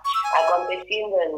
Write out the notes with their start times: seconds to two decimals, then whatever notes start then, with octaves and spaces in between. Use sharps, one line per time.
0.05 C#6
0.14 E6
0.24 G#5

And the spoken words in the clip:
aconteciendo